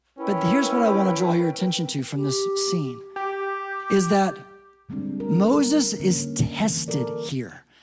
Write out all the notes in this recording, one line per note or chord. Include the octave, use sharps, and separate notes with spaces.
C#4 E4 A#4 B4 G5
G4
G4
D3 G3 G#3 C4 D4
A#4
G#3
D3 A#3 C#4
E3
A4 A#4 D5